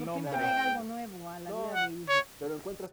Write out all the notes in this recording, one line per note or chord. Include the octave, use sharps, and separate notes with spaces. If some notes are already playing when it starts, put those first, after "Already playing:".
G5
F#5
C#5